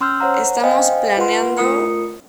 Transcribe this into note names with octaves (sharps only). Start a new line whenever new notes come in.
C#4 C6 E6 F6 G6
C5 C#5 F#5 A#5
C5 D#5 F5 G5 G#5
F4 B4 F#5 C6
A3 F4 A#4 D#6 C#7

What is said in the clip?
estamos planeando